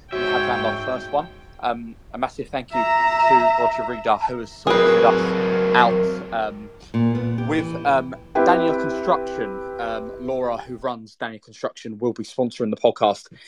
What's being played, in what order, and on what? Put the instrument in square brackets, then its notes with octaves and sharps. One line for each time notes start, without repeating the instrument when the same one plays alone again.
[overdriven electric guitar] G#2 E5 [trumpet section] C4 C#5 [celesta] F#4 [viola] G5
[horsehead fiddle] E5 A#5
[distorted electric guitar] F#3 C4 [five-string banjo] G#4 B4 [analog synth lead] A#4
[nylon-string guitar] A#2
B3
G4
E3
[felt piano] C4 E4 G4 B4 G5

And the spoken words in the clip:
we have found our first one. Um, a massive thank you to Roger Reader who has sorted us out um, with um, Daniel Construction. Um, Laura, who runs Daniel Construction, will be sponsoring the podcast